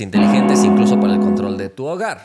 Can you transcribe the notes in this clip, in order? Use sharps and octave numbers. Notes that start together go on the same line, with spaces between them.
G#3 B3 C#4 F#4